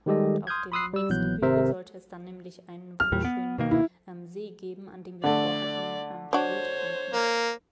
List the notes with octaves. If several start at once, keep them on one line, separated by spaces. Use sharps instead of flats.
D#3 G3 G#3 G4 A4 D#5
C6 D#6 F6 G6 G#6
B5 C6 D#6 E6 F#6 C7
G3 E6
A#1 E3 F#3 B3 F#6 G6
G#1 C3 A#4 C5 E5
F6
E2 A#2 G3
B3
B2 D#3 A#3
E4
D3 A3 D5
D4 F#4 C5 C#5
A#3